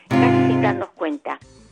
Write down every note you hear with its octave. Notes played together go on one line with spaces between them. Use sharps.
G#2 C3 C4 F4